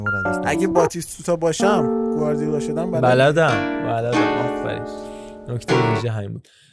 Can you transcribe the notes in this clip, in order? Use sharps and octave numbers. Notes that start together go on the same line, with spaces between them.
F6
F#3 D4 F5
E4
G4 G#4 A#4
A#3 G4 A4
A#3 D4 E4
A3 D4 D#4 F#4 G#4
D3 F#3 A3 E4 G4 A#4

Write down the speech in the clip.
برو ازش درس. اگه باتیستوتا باشم گواردیولا شدم بلد بلدم بلدم. آفرین. نکته ویژه همین بود.